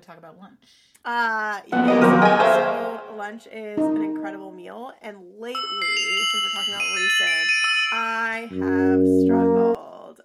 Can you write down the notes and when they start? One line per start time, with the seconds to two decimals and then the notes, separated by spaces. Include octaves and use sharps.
1.72 F#2 A#2 B3 F#5
1.88 G4 A#4 D#5
2.02 D#2 F#3 A#3 C4 A#4
2.22 G#4 D#5 G5 G#5
2.40 A3 C5 E5 F5
3.77 D#4
5.55 E6
5.82 C7
5.97 F7
6.17 F#7
6.31 F#7
6.56 F#7
6.80 D#7
6.97 A6
7.10 F#7
7.27 D7
7.49 D#7
7.64 E6
8.51 F#2
9.27 A#3